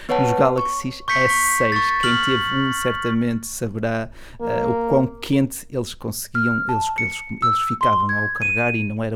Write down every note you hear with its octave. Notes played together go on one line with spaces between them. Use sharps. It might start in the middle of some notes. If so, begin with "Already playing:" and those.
B3 B4 C#5 F#5 A5
C#6
C#6 G6 B6 C#7
C#6
C#6 A6
F6 F#7
A#3
F6
A5
C#7
E6
C6
G#6
D#7